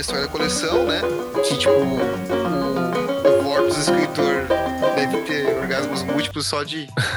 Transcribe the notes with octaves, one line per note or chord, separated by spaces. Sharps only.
F#3 B3
D#3
F#3 B3
D4
F4 G#4 B4
D4
F4 G#4 B4
B3
E4 G#4 C#5
B3
E4 G#4 C#5
F#3
A#3 C#4 F#4
F#3
A#3 C#4 F#4
F3
G#3 B3
F3
G#3 B3
C#4
F4 G#4 C#5
C#4
F4 G#4 C#5
D#3
G3 C4 F4
D#3
G3 C4 F4
C4
E4 G4 C5 D#5
C4
E4 G4 C5 D#5
C4
E4 A4
C4
E4 A4
F#3
A#3 D4
F#3
A#3 D4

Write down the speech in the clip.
história da coleção, né? Que tipo, o, o Vortus escritor deve ter orgasmos múltiplos só de,